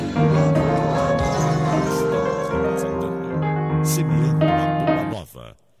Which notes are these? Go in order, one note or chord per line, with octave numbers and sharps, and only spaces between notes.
F2 D#3 A#3
C#4
F2 D#3 D#4
F4
F2 D#3 C#5
C#5
G#4
F2 D#3 F#4
F4
F#4
F4
C2 C3 F3 D#4
A#4
A#4
C2 C3 F3 C#5
C5
C#5
C2 C3 F3 A#4
D#5
C#5
C2 C3 F3
F2 D#3 C5
G#4
F#4
F2 D#3
F2 D#3
D#4
F2 D#3 F4
C#3 F3 D#4